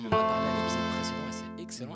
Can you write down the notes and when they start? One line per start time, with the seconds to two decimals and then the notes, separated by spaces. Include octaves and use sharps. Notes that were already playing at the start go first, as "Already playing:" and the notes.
0.12 F2 A3 A4 C5